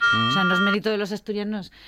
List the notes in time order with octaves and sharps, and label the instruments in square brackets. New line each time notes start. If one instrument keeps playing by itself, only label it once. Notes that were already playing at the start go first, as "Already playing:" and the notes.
Already playing: [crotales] D6 F6 A#6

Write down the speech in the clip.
O sea, no es mérito de los asturianos.